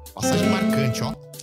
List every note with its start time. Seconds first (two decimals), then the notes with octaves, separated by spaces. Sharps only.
0.23 C4
0.33 G#3
0.43 A3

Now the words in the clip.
Passagem marcante, ó.